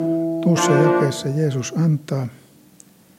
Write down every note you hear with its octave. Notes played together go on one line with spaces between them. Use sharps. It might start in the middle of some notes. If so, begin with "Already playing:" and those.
Already playing: E3
F3 A#3 D4